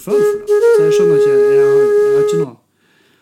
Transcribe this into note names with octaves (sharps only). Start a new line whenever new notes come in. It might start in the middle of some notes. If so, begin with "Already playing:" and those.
G#4
G#4
A#4
G#4